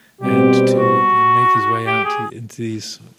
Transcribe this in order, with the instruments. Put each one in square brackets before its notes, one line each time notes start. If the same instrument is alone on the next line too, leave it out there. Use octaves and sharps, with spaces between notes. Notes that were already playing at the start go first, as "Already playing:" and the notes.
[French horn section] B2 G3 C4 [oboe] G4
[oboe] F#4
G4
G#4